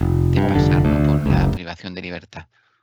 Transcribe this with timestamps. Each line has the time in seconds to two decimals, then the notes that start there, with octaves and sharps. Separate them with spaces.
0.01 F1
0.37 G2
0.55 F1 D3
0.85 D2
1.26 F#1 C#2